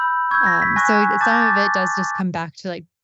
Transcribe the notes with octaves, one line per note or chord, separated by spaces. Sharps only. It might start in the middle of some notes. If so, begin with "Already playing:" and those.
Already playing: B5 E6 G6
C#6 E6 G6 G#6
A#6
B6
G#5 C#6 F#6 A#6
A5 D6 G6 A6
A#6
A6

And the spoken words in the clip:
Um, so some of it does just come back to like